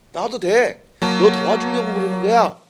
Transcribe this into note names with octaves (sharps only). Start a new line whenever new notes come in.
F#3 A#3 A5